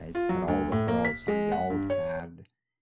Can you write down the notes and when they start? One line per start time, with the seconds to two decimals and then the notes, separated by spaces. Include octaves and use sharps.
0.15 F4
0.29 F#3
0.48 D2
0.72 A2
0.88 A#3
1.05 B6
1.28 G#3
1.52 F#5
1.70 G2
1.90 C#5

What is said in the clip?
استراب خراسان یاد کرد